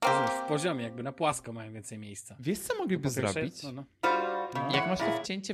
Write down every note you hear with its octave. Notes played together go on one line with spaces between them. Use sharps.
A#3 C4 G4
G3 F4 F#4 C5
C#3
E3 C#5 F#5
A#2 E4 G#4